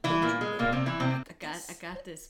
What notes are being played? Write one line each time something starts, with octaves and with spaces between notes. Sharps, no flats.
E3 E4
A#2 A#3
G#3
A#2 A#3
C3 C4
E3 E4
C3 C4